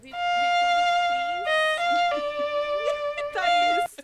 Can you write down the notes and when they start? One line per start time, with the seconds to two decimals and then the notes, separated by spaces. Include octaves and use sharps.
0.17 F5
1.47 D#5
1.80 F5
2.12 D5
3.43 F5